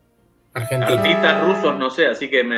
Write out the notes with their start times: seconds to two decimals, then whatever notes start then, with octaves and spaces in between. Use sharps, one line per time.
0.64 E5
0.98 G3 G#4 D5